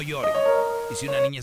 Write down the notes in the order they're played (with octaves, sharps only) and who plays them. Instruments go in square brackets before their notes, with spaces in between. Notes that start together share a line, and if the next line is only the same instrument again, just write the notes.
[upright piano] D#5
C#5
A#4
C#5